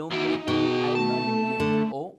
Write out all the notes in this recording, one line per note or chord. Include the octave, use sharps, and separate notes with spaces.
D#2 E3 D#4 F#4
B2 F#4 G#4 G5
A3 A5
A4
D3